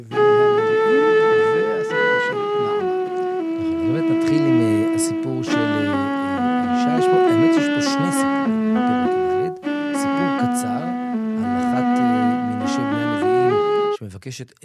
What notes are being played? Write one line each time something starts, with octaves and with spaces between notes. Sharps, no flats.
G#4
A4
B4
G#4
F#4
F#4
E4
D4
C#4
B3
B3
F#4
E4
D4
C#4
C#4
A3
B3
F#4
D4
C#4
B3
B3
A3
B3
C#4
D4
F#4
G#4